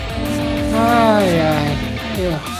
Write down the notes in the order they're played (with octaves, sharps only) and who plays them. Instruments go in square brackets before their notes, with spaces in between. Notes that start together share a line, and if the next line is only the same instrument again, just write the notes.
[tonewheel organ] A2 G#3 B3 [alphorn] D4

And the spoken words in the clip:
Ai ai,